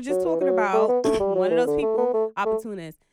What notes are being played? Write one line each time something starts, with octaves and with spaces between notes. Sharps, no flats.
F#3
E3
F#3
A3
B3
A3
G3
F#3
E3
D3
A3
B3
A3
A3